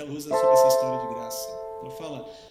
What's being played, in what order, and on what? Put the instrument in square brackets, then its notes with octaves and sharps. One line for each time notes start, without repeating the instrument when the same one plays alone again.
[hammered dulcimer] A4 C5 E5